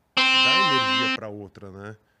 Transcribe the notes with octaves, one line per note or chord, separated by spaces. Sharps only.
C4